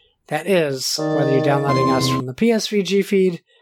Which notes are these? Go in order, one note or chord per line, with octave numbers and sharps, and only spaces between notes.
D#3 D5
E2 C3 C6